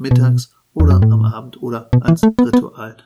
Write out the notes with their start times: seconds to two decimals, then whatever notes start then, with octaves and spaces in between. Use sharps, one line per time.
0.11 B2
0.80 E2
0.90 F#2
1.02 A2
1.93 B2
2.08 E3
2.23 A3
2.39 B3
2.53 B3